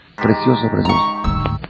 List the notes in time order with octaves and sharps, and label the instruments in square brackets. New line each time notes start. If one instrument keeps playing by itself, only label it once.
[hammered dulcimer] G#2 G4
[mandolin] A#5 C#6
[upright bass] D2 G#2 [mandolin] E6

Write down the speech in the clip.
Precioso, precioso.